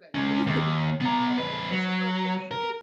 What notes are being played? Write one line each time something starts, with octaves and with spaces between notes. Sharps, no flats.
G#3 C#4
D#2
B3 A#5
F2 B4
F#3
A#4